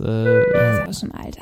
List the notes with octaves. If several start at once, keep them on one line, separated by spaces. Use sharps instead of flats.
B4
D5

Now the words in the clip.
Äh, er ist auch schon alt.